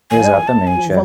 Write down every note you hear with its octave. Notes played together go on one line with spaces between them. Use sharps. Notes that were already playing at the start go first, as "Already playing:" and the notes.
G#5
A5
G#5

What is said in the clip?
Exatamente. Né, o, o é.